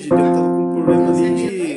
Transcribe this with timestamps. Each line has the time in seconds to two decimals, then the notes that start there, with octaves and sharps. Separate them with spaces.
0.11 F3 C4 F4
0.87 F3 C4 F4